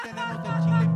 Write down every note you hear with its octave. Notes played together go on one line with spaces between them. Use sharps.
F3
E3
C#3
A#2